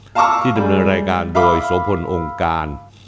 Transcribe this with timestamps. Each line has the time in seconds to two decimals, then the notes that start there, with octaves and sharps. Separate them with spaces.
0.15 F5 A5 A#5 C#6 D6 E6
0.56 G3 G#3
1.35 E5 F5 B5 D6